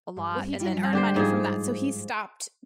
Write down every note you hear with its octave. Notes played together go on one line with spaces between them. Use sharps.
G2
G3
D3 G4 C5
G#2 F3 G#4